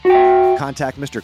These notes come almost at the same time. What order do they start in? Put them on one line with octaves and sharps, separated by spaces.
F#4 G5 E5